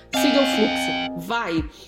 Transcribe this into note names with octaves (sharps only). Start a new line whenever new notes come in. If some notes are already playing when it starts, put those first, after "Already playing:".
C4 D#5 F5 G5 G#5